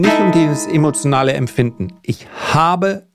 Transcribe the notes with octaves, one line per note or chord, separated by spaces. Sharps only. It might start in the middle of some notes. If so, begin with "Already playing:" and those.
G#3 D#4 E4 G#4 A4 E5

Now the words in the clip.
nicht um dieses emotionale Empfinden. Ich habe